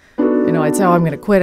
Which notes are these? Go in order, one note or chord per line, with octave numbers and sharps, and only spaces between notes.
B3 D4 D#4 F#4 A4